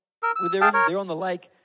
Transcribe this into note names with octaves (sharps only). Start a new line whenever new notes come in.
A#4 E6
E6
G#4 F5 G5 A5
A#4 C#5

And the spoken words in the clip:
Where they're, in, they're on the lake